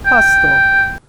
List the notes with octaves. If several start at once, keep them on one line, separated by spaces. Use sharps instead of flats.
G5